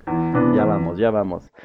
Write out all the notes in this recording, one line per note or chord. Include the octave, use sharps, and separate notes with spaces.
E2
C3 E3 B3 D4
E2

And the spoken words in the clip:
ya vamos, ya vamos.